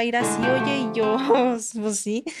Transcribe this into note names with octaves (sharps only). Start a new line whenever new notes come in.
A2 D3 G#3 D4
B2 F3 G4 G5
A3
C4